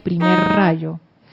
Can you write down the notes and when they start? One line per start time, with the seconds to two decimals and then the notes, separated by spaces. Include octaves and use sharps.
0.21 D#4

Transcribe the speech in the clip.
primer rayo